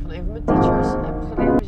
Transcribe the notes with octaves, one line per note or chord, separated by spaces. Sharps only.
G#1 G#2 F3 A#3
C#3 G#3 B3 F4